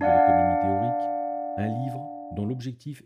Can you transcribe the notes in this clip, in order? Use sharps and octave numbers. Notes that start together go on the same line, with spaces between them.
D4 D5 F5 F#5